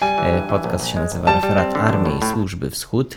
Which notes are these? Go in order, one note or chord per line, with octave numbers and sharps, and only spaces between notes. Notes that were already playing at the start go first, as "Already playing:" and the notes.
G3 G#5
E3
G2
E3
A#1
A#1
G#3
A#1
G3 A5
G3
C4
D3
A1
A2
A2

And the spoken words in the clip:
E, podcast się nazywa Referat Armii i Służby Wschód.